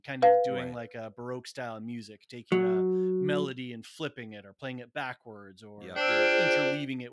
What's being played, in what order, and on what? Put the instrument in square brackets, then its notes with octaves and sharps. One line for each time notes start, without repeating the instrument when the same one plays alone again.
[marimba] B4 F5
[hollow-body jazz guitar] F#3
[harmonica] D4 G5 [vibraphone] C5 E6
[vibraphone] F4 G#4 C5